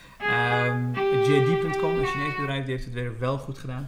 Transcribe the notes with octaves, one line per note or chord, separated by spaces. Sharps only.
G#4
G4
G4
F#4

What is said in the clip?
Um, ehm, JD.com, een Chinees bedrijf, die heeft het weer wel goed gedaan.